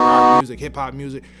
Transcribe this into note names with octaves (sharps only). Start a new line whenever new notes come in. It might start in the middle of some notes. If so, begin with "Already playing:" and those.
Already playing: B3 D#4 F#4